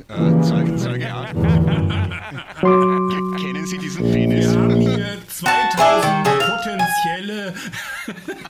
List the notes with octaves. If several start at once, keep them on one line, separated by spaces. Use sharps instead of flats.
C#3 E3 F3 G3 A#3
B2
G1 E2 A2 E3 G3
F#2
F#3 C6 D6
A#1
F#4 A5
D4 E4 G#4 B4
D#3
C#3 G#4 A4
F5
G#5